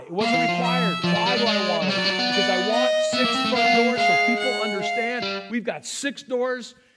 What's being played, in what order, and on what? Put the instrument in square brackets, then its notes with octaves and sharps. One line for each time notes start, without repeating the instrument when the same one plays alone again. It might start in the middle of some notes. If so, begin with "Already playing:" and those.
[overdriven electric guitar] A#3 [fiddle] F5
[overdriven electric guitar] E3
F3
[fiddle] E5
[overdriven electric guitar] F3 [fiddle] D5
[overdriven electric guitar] F3
G3
G#3
G#3
F#3
[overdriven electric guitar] G3 [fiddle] D5
[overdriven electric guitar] F#3
G3
F#3
B3
[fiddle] D5
D#5
[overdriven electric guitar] B3 [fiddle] E5
[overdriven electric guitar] A#3
C4
A3
[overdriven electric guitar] A#3 [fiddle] F5
[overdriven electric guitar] B3
A#3
[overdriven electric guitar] G#3 [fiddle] F5
[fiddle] F#5
F5
[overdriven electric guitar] G3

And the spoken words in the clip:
It wasn't required. Why do I want it? Because I want six front doors so people understand we've got six doors.